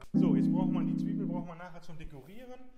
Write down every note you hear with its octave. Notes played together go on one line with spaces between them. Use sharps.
E3 G3 A#3 C4 D#4